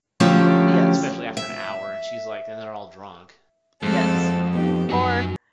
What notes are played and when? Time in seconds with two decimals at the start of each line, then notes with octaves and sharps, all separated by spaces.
0.20 D3 F3 F#3 A3 C#4 G4
1.37 E5
3.83 F2 G#3 A3 C4 A4
4.14 F#4
4.55 B3 D#4 G4
4.90 F#2 F#4 G#5